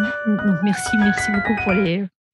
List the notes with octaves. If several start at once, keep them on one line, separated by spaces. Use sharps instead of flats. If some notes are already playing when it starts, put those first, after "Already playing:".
Already playing: D5 F#6
D#5 F#6
D5
G#5
F#5
F#6
G#6
B6
F5 B6
G#5 A#6
F#5 D#7
F5 D7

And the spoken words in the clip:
donc merci, merci beaucoup pour les